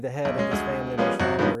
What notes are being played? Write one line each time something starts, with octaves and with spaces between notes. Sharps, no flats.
B1
G#3 C#4
D2 G#3
F3 G3 G#3 A#3 B3 C#4
G#1 F#3 F#4
G2 D#3 F3 G#3 B3 C#4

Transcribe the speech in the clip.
the head of this family much longer.